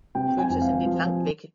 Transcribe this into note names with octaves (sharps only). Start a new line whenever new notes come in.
C3 G5
G#5
F2
F5
F3